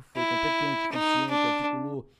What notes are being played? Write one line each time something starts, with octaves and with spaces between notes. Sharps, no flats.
E4
D#4
D4